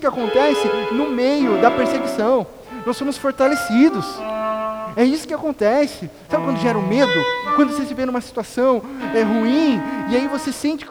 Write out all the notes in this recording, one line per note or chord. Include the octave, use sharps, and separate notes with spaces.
G#4 A4 B4 F5 G#5
F#3 C4 D4 E4 C#5 F5
A4
F5
G4
A3
E3
B4
D4
C#4 D#4 E5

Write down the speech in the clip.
que acontece no meio da perseguição. Nós somos fortalecidos. É isso que acontece. Sabe quando gera o medo? Quando você se vê numa situação é, ruim, e aí você sente que